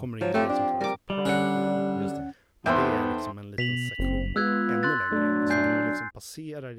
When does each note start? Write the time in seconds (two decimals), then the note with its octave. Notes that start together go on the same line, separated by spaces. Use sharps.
0.21 F3 F#3
0.34 F3 A3 C4 G4
0.50 D4
0.81 G3 A#4 D6
1.10 G3
1.25 D3 C#4 F#5
2.66 E2 B3 D#4 A4 C5 E5 G5
3.58 B2 B6 F7 F#7
3.99 F#1 C4
4.36 G#3 B3 F4 E6 F#6 G#6
4.83 C6 F#6 A6
5.12 B2 F#3 A3 D4
5.50 G#5 G6 C7